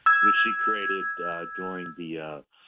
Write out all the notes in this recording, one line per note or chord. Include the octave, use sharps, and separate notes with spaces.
E6 G#6